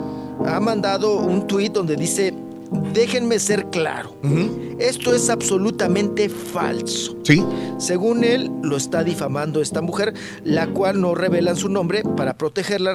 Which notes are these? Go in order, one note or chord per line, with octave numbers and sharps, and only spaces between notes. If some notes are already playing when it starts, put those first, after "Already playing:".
Already playing: E2 C3 D#3 G#3
E2 C3 D#3 G#3
E3 G#3 C4
E3 G#3 C4
G2 D#3 G3
G2 D#3 G3
E2 C#3 F3 A#3
E2 C#3 F3 A#3
G#2 F3 A#3
G#2 F3 A#3
C3 E3 G#3 C4 F4
C3 E3 G#3 C4 F4
G#2 E3 G3
G#2 E3 G3
G2 D3 F#3 A#3 C#4
G2 D3 F#3 A#3 C#4
G2 D3 F3 A3 C4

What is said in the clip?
ha mandado un tuit donde dice déjenme ser claro. Esto es absolutamente falso. Sí. Según él, lo está difamando esta mujer, la cual no revelan su nombre para protegerla,